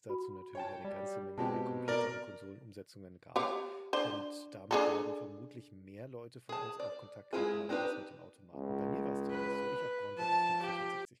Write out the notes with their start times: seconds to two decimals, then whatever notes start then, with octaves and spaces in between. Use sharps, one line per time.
0.09 F#4 B5
0.55 C#5 G5 A5
0.85 G3
1.38 B2 G#3 C4 G4 A5
1.88 A#4 D5
3.36 G4 C#5 F5
3.93 D4 C5
4.71 D4 G#4 A4
6.49 G#4 A5
6.80 D5
7.33 G#3 B3 E4 F4 G#4
7.69 C4 D4 D#4 G4 B4
8.54 C#2
9.30 B4
10.18 F3 A5
10.62 G4